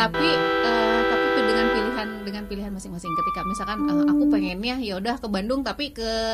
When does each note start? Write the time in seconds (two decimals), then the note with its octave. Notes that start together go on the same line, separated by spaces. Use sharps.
0.14 E4 G4 B4
3.05 D6
3.78 D4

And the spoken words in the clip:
tapi uh, tapi dengan pilihan dengan pilihan masing-masing. Ketika misalkan uh, aku pengennya ya udah ke Bandung tapi ke